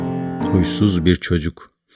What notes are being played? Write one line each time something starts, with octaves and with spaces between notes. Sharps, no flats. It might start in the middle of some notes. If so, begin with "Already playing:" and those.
Already playing: F2 C3
F2 D3 A#3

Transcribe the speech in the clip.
Huysuz bir çocuk.